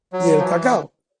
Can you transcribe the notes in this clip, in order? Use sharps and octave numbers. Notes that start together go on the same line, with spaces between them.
F#3
F3
E3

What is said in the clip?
y el cacao.